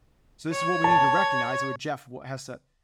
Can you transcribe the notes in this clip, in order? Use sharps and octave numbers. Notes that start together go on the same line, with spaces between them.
C#5
A5